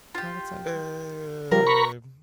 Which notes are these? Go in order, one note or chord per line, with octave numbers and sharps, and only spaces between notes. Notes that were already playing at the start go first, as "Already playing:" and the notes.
F4 G4
F3 G3 A#4
A#5 B5 C#6